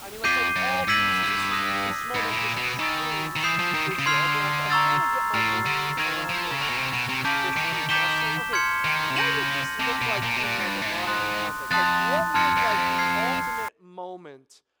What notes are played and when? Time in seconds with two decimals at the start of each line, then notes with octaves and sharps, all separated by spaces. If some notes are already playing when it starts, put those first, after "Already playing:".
0.24 F2 D6 G6 C7 D#7 G7
0.56 F#2
0.88 G#2 E6 G#6 B6 D#7 F#7
1.00 G2
1.11 F#2
1.23 G2
1.51 D#6 F#6 A#6
2.15 G#2 B5 E6 G#6 C#7
2.31 A2
2.37 A#2
2.57 B2
2.79 D#3 G#5 C#6 E6 A6
3.36 D#3
3.43 E3 D#6 G6 C7 E7
3.59 F3
3.74 D#3
3.99 C#3
4.06 D3 C6 F6 G#6 C7 F7
4.70 A#5 C#6 E6 A6
5.34 A2 F6 A6 C7
5.66 D3
5.98 D#3 C#6 E6 G#6 C7 E7
6.30 F3
6.51 C#3
6.61 D3 G#5 C#6 F6 A#6 C#7
6.70 B2
6.77 C3
6.93 B2
7.09 C3
7.24 C#3 A5 D6 G6 B6 D7
7.57 D#3
7.64 E3
7.73 D#3
7.89 D#3 D6 G6 B6 E7 G7
8.53 C6 F6 G#6 C#7
8.85 D#3
9.10 C3
9.16 C#3 G6 A#6 D#7 F#7
9.79 C3 A5 D6 F#6 A#6
10.01 B2
10.22 A#2
10.36 B2
10.43 A#2 F#6 A6 D7
10.58 G#2
10.65 G2
10.82 A2
10.86 G#2
11.07 C6 D#6 F#6
11.71 F2 A5 C6 D#6 F#6 A6
12.34 F2 A5 C6 F6 G#6 C#7
12.56 F2
12.70 F#2
12.77 F2
12.99 F6 G#6 C7